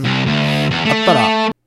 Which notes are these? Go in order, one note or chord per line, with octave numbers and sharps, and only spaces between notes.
C2
D2
E2
A3